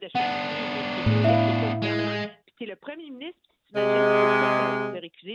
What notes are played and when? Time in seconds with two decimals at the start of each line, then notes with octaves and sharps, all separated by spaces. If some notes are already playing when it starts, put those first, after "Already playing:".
0.15 B3 D4 F#5
1.06 A2 G#4
1.24 E4 E5 F5
1.82 G#3
3.74 C3 G#3